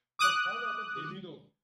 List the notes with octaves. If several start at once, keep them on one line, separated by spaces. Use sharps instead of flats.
D6 D#6 F#6